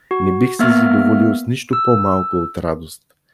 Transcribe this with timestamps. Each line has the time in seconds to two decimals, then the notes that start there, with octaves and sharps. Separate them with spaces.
0.11 F#4
0.59 A#3 B3 E5 F6
1.73 E6